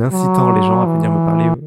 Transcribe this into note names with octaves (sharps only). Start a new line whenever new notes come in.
F#3
E3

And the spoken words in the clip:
incitant les gens à venir me parler